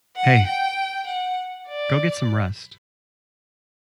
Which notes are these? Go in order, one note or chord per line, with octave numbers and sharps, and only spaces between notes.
F#5
G5
F#5
D5